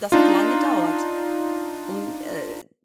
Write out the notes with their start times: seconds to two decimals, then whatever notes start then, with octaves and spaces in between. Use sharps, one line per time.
0.12 D4 D#4 F4